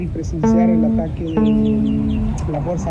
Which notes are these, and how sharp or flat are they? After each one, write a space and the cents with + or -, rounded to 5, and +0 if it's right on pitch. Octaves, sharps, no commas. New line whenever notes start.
A3 +30
A3 -30